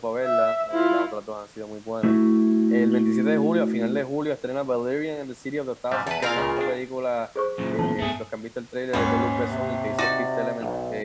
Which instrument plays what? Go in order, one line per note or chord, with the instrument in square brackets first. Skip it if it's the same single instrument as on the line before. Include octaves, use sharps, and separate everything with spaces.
[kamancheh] E5
E4 F4
[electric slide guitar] A3 E4 F#4
[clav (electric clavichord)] G#2 C3 G3
[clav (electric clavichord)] E2 B4 [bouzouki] A5
[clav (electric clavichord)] C4 F5 [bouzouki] F4 G#4 A#4
[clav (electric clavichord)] C#2 A#2 C#3
G2 D4
[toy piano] G#4 C5 C#6
[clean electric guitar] F#2 A#2
[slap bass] E3 B3 [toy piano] A5
[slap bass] G2 B3 [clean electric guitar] A3 G#4
[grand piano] D#2 G#2 [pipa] B3 [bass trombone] C#4
[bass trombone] C3
[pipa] D#4 F#4 D5 [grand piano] A#6
[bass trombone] B1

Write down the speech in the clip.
para verla. eh, las otras dos han sido muy buenas. El 27 de julio, a final de julio, estrena Valerian and the City of the Thousand Planets. Esta película, eh, los que han visto el trailer, es de Luc Besson, el que hizo Fifth Element eh,